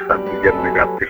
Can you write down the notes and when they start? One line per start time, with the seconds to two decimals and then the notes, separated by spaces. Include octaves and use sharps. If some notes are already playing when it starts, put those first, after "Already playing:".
Already playing: F#3 G4
0.09 G2 B4
0.25 G2 B4
0.42 F#2 A4
0.59 F#3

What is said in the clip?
antigen negatif.